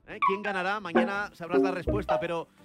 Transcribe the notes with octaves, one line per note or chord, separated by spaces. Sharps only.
B5 C#6
G5
A#3 F4 C5 F#5 G#5
C#4 G4 F5
B1 D#4
D#5 F#5 A5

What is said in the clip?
¿eh? ¿Quién ganará? Mañana sabrás la respuesta, pero